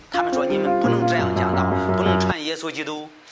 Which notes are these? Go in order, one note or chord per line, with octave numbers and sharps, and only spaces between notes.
F4
C4
G3
F4
A#2
F4
F#2
F#2
F#2
F#2
F#2
F#2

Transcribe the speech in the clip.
他们说：“你们不能这样讲道，不能传耶稣基督，